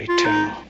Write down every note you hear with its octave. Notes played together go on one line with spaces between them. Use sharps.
F4
D#4